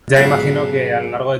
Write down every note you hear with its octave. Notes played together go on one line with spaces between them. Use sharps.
B1 G#2 C#3 F4 E5 F#5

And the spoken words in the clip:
Ya imagino que a lo largo de